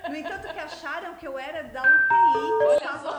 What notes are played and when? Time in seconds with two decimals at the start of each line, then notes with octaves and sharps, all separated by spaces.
1.84 G6
2.10 A#5
2.35 A4
2.60 D5